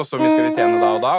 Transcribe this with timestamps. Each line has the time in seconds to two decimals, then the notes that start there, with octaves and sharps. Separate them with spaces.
0.19 D#4
0.57 F4